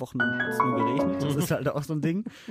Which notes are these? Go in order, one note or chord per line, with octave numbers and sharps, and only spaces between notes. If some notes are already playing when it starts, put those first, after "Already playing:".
B2 F#6
G#6
A3
C#6
C#4
B5
F#2 C#5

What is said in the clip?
Wochen hat es nur geregnet. Das ist halt auch so ein Ding.